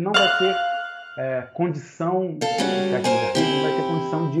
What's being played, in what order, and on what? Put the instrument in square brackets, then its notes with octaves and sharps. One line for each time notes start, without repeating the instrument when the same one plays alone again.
[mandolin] F5 F#6
[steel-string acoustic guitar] A4 F5
G3 C#4 F#4
A#4 C5 G#5
C4 E4 G4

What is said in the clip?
não vai ter é, condição, o técnico de arquivo vai ter condição de